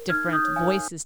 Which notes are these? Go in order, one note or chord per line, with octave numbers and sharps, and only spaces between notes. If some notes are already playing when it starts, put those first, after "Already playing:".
Already playing: A#4
D#4 F6 G#6
D#4
D#6 G6
C#5
F5 G#5
A#4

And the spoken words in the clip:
different voices